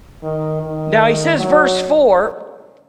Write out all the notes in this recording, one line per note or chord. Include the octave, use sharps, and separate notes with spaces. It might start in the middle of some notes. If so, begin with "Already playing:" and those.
D#3
D#3
F#3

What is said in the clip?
Now he says, verse 4